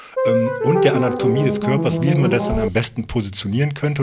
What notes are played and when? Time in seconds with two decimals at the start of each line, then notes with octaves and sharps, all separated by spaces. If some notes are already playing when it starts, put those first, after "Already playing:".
0.16 C5
0.46 B4
0.60 A4
0.75 G4
0.84 F#4
0.94 C4
1.04 B3
1.19 G3
1.33 G#3
1.62 G#3
1.77 E3
1.91 E3
2.06 F3
2.20 F#3
2.30 G3
2.40 G#3
2.49 A3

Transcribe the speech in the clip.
und der Anatomie des Körpers, wie man das dann am besten positionieren könnte.